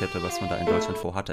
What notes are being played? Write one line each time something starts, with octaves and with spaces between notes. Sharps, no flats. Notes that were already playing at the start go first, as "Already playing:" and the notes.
Already playing: G4
F4
A3 E4